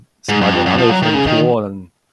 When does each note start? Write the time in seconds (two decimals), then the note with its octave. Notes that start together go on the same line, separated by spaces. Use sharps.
0.29 G#2
0.41 F#2
0.53 F2
0.66 F#2
0.78 F3
0.89 F#3
1.03 D#3
1.14 C#3
1.27 D#3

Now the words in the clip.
ist mal Gerangel vorm Tor, dann